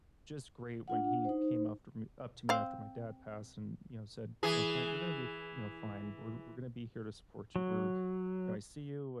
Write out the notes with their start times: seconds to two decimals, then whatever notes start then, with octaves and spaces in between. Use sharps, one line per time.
0.88 D4 F4 F#5
1.25 D#4 C5
2.49 C4 F5
4.43 E3 G#4
7.56 F#3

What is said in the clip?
just great when he came after me, up to me after my dad passed and you know said you know clint you're going to be you know fine we're, we're going to be here to support you we're you know, I see you.